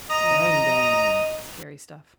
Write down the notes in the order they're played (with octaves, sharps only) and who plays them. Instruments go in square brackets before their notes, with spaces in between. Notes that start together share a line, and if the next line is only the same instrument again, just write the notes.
[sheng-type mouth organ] D#5 D#6 [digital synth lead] A#5